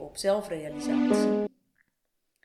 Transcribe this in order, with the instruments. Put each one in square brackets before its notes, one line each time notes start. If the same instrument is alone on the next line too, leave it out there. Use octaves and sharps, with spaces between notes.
[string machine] B3 D4
[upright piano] G#3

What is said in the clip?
op zelfrealisatie,